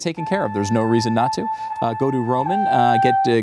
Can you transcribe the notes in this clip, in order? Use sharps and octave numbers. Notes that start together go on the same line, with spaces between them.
A5
A5
G5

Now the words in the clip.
taken care of. There's no reason not to. Uh, go to Roman, uh, get uh,